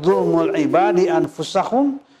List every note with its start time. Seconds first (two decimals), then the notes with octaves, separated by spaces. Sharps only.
0.11 B4
0.21 G#4
0.33 F4
0.37 G4
0.53 D#4
0.69 F4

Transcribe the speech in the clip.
Zulmul ibadi anfusahum